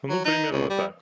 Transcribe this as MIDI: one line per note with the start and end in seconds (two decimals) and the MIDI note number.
0.09 0.24 54
0.25 0.47 63
0.51 0.69 37
0.70 0.85 55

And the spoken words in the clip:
Ну, примерно так.